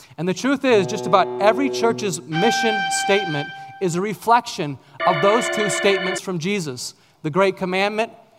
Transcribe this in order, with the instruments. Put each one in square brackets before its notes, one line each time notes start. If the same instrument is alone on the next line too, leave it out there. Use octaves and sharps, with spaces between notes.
[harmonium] B2
[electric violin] G5
[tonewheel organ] F4 D5 F#5 [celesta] E5 D6 A#6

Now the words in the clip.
And the truth is, just about every church's mission statement is a reflection of those two statements from Jesus the Great Commandment